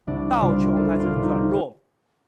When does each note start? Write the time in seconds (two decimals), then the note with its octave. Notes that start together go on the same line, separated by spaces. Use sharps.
0.07 C2 D4
0.41 C3 G3 D4 F4
0.65 A#4
0.76 C2 F4 A4
0.99 D4 F4
1.11 C3 G3
1.23 D#4